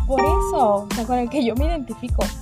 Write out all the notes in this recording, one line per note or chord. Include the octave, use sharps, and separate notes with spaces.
G4 A#5 D6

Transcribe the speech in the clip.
Por eso, o sea, con el que yo me identifico.